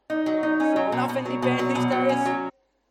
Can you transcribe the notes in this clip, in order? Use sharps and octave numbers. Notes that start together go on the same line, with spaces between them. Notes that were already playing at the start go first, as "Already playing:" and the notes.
D#4
F#3
D#4
C#4
F#3
B2
B2
F#3
B2
F#3
B2
F#3
C#4
F#3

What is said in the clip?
So, und auch wenn die Band nicht da ist,